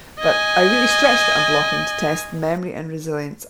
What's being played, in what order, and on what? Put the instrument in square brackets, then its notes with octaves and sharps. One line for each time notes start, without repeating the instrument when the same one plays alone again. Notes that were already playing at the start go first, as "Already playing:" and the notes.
[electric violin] D#5 G#5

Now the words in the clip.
but I really stretched it on blocking to test memory and resilience.